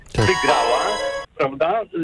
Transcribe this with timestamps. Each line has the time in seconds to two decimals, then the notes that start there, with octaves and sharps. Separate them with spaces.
0.18 F#4 A#5 B5 G#6
0.48 D#4 A4 A#4 C5
0.61 F5
0.98 C#5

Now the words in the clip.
Tak. Wygrała, prawda?